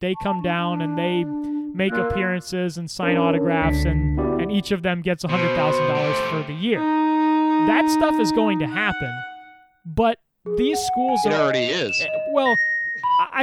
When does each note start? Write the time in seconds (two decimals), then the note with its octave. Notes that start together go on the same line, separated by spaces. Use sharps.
0.14 A5 C#6
0.38 D4
1.88 A#3 F4 E6 F#6
3.02 C#4 D4 A#4 C#5
3.62 C#2 D3 D4 B6
4.17 B3 E4 F#4 G4 D5
5.29 B2 C5
5.95 A3 G4
6.74 D#4
8.72 F#5
10.46 G#4
10.73 F#5
11.08 G#5
11.34 D#5
11.62 F7
11.89 E7
12.08 D#5
12.46 A#6
13.03 B5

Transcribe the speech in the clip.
they come down and they make appearances and sign autographs, and and each of them gets hundred thousand dollars for the year. That stuff is going to happen, but these schools it are, already is. Eh, Well, I